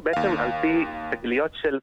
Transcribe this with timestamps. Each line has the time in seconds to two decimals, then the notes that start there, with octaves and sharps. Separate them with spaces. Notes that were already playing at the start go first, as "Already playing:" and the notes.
0.13 D#2 F5